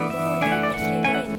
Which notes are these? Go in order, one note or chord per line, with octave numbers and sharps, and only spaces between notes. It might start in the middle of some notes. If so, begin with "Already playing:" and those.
Already playing: E3 B3 D4
E5
E3 A3 D4 G#5
F#5
D5
F#5
E3 A3 C#4 G#5
F#5